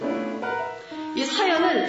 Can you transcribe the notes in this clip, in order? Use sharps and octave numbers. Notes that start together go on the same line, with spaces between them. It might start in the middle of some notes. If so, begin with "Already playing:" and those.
A3 B3 C#4 D4 E4 F4
A#4 B4 F#5 A#5 F6 F#6
E5
D#4
E5 A5 B5 C6 D#6 E6